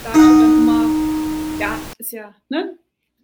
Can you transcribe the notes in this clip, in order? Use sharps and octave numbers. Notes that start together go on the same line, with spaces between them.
D#4 F#5